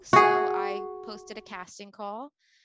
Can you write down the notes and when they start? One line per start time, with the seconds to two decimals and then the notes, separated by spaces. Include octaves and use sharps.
0.13 F#4 G#4